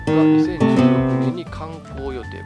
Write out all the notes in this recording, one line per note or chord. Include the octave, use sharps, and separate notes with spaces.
D#3
C3 A3
C3 B3 C4